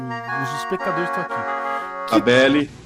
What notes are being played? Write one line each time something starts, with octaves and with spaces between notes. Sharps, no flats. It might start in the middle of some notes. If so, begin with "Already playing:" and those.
Already playing: A#3
A#5
A#5
A#3 F#4 G#5
A#5
A#3 C#4 F#4 A#5
G#5
G#5
A#3 C#4 F#4 A#4
G#4
F#4
G#4
F#3 C#4 F#4
F#3 C#4 F#4